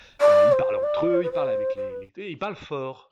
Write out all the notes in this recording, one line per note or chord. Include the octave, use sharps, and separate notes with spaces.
D5
C5
D5
C5
B4
C5
C5
B4